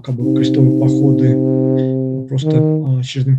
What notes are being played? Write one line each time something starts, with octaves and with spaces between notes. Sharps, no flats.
C3 D#4
D#3